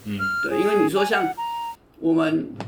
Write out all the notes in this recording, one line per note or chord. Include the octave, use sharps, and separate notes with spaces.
F6
G#4
G#5
F#5
A#5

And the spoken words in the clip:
嗯，对，因为你说像我们